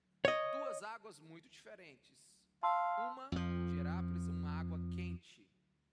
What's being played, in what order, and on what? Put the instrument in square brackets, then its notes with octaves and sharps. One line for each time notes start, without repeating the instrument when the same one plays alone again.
[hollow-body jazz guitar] C#5 D#5
[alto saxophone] F5 [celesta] A5 C6 E6
[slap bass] F2 F3